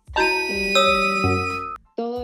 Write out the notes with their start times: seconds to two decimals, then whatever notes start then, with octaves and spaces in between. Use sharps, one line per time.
0.16 E4 F#4 D#5 A5 A#5 G6 B6 D#7
0.75 C#5 D#6 E6
1.24 F#2